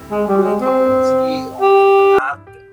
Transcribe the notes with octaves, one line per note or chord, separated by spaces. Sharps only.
G#3
G3
G#3
C4
G4